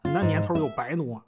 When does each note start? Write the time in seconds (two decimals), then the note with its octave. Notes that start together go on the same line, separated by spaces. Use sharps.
0.05 F4
0.22 G#2
0.55 E5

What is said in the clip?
那年头有白奴啊？